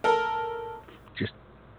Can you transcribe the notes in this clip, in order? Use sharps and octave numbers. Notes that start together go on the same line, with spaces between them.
A4 A#4